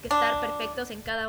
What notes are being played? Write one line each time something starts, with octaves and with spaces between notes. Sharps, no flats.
D4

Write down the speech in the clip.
que estar perfectos en cada